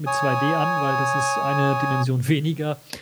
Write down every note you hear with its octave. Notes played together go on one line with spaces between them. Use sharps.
C#5 G#5 D#6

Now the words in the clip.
mit 2D an, weil das ist eine Dimension weniger